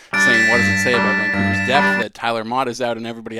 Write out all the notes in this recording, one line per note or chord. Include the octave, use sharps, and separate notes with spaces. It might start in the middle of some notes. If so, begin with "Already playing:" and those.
G3 D4 A6 D7
B6 E7
G2 B6 E7
G3 D4
G2 A6 D7
B6 E7
G3 D4 A6 D7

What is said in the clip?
saying, "What does it say about Vancouver's depth that Tyler Motte is out and everybody